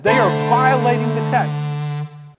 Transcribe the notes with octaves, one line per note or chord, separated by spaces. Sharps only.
D3 A3 C5 A5 B5